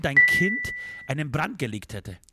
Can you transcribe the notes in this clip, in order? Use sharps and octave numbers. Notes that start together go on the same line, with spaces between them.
B6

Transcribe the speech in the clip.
dein Kind einen Brand gelegt hätte.